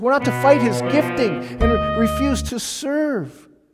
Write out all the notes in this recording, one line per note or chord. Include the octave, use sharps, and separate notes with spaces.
B2 B3
F3
D2 D#5